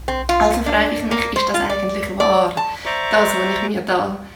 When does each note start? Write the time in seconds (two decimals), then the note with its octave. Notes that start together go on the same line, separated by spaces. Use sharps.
0.08 C4
0.29 F4
0.66 D4
1.11 A#3
1.36 C5
1.54 F4
1.70 D5
2.20 D5
2.57 A5
2.86 C5 D5 E5 A#5 C#6 D6